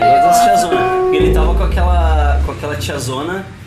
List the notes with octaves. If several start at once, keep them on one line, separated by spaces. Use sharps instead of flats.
F5
F#4
A1
C#2